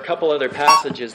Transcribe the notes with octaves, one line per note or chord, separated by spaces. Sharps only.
A#5 C#6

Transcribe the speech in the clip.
a couple other passages